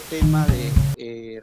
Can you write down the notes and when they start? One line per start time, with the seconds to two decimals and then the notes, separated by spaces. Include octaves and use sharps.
0.21 D#3
0.48 C#3
0.76 C#3